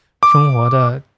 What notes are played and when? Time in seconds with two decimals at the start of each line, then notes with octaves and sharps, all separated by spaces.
0.23 D6